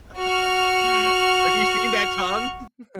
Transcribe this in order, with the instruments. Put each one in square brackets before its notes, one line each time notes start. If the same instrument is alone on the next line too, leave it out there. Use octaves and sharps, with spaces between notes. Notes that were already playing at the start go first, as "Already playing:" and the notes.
[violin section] F#4 C#6 F6